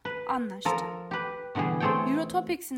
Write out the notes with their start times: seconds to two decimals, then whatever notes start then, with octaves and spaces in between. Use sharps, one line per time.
0.05 B4
0.65 F3 A4 A#4
1.11 G4 B4
1.55 B2 D3 E3 G3 G#4
1.80 A3 C4 G#4 A4 C#5 G5